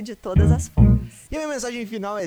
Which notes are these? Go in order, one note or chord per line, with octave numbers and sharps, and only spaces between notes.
F1 D#2 D#3
B1 A#2 G#3